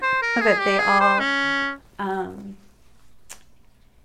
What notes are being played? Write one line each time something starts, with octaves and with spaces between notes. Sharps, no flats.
C5
A#4
G#4
G4
G#4
C5
C#4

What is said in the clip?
that they all, um,